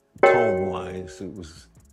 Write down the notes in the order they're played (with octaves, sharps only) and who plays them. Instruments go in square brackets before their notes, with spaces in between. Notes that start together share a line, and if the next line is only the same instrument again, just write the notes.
[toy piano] F#4 A#4 C#5 D#5 G5